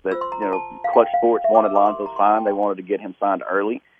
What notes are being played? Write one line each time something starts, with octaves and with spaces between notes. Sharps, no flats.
F4 C5 E6
C6
A#5
A#5
A5
F5
G5
F5
E5
D6
E6
E4 G4 A#4 D6
C6
A#5
C6
A5
G5
G5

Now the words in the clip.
That you know, Clutch Sports wanted Lonzo signed. They wanted to get him signed early